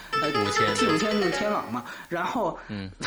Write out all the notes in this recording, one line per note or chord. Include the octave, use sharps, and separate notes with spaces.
A4
A4
G#4
B4
A4
B4
A4
G#4
A4
B4
F#4
C#4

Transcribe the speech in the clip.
呃五千 T 五千就是天网嘛，然后嗯。